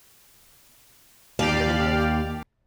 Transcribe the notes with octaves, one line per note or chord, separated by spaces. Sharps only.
D#2 G4 D5 F5